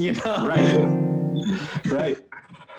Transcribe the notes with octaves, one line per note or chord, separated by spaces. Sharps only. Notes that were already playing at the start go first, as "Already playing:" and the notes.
D3 D#3 F3 C4 D4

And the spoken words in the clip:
You know, right, right.